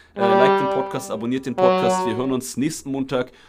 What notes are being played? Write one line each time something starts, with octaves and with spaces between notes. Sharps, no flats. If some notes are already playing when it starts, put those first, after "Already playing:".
G3
F#3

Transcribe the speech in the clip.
Äh, liked den Podcast, abonniert den Podcast. Wir hören uns nächsten Montag